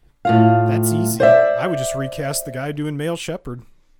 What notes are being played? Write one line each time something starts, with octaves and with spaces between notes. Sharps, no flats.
A2 F4 F5
C5 D5 E5